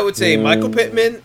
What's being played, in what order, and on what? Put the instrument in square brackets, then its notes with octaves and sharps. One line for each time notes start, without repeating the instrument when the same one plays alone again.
[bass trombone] A2